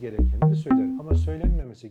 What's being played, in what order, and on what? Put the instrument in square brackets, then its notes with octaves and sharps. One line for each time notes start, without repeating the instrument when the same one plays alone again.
[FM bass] B1
D#3
C4
E2
G1